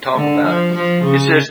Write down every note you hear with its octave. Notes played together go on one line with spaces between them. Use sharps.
D3
F3
F3
C#3